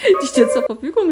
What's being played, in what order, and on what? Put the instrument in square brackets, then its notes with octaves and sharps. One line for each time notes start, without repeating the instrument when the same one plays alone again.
[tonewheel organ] C#5 D#5
C5 D5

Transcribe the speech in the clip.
die ich dir zur Verfügung